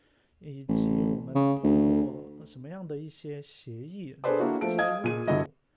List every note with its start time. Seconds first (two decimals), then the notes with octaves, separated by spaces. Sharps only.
0.69 A1
1.35 C#3
1.64 D2
4.24 D4 G#4 A4 B4 C5 D5
4.40 A#3 D4 E4 F#4
4.61 F3 A3 D7
4.78 D#5 F5 D#6 G#6
5.04 A#2 G#4 D#7
5.27 G2 D3 E4 F#4 D#5 A#6